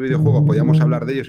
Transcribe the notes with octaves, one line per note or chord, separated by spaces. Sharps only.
D#3
A#2
D3
E3
D#3